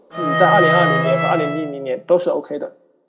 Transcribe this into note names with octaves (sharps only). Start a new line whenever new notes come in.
C#3 E3 D#5
E5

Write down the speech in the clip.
你在二零二零年和二零一零年都是 OK 的，